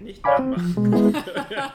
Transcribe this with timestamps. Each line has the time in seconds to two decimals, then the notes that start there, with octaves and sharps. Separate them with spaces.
0.24 C#5 D5 F5 G#5 B5 D6
0.39 C4
0.57 F3
0.77 B2 G#3
0.93 G#3 B3 E4 G#4